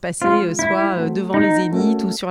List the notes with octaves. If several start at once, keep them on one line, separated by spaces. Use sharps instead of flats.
F3 G#3 C4 F4
E4
F#3 A3 C4
D#4
A3 C#4 F#4 A#4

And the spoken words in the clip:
passait euh, soit euh, devant les zéniths ou sur